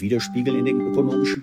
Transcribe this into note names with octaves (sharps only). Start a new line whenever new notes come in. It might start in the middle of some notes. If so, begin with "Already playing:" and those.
G3
D4 G4
G3
D4 G4